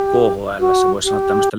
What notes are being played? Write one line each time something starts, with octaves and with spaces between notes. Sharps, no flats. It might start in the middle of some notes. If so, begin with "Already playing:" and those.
Already playing: G4
F#4
G4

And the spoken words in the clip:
KHL, voisi sanoa tämmöistä